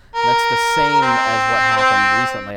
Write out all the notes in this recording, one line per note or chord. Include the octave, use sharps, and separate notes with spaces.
A#4
C4
C4